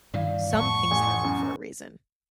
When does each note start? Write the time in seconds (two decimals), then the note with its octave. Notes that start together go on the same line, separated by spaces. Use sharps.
0.14 G2 D#3 E3 D5 F5
0.53 F2 A2 F#5 A5 C#6
0.91 A1 G#5
1.24 F#2